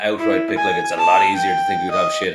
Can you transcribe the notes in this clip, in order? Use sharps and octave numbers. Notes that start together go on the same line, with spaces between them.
E4
G#5
A5
G5
D#5